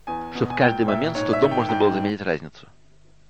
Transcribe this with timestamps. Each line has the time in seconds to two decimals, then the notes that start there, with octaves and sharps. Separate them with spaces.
0.07 E2 G#5
0.35 B2
0.50 G#5
0.61 A#2 G5
0.88 A#2 E5
1.15 G#2 C#5
1.33 E5
1.43 D#3
1.51 G5
1.69 G#2 G5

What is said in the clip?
что в каждый момент с трудом можно было заметить разницу.